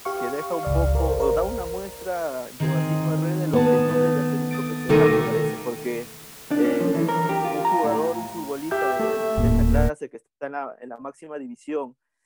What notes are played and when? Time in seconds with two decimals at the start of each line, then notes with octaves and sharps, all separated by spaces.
0.05 G4 F5 C#6
0.63 G#1 C#2 D5 F5
0.95 A#4 C5
1.20 A#4
2.60 D#3 C4 G#4
3.53 B3 G#4 A5
3.89 A3
4.51 D#6 A6 D7
4.89 B2 D#3 A3 D6 A#6 D#7
6.51 D4
6.64 C#4
6.80 F3
6.95 E3
7.08 A#4
7.29 G4
7.44 F4
7.65 A#5
7.84 A2
8.71 G4 E5 G5 G6
9.00 A3
9.38 D#1 A2 A#3
9.73 A#4